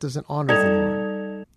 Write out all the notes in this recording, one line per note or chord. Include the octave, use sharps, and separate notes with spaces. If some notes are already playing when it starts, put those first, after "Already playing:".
G3 D#4 A4 D5 G#6 F7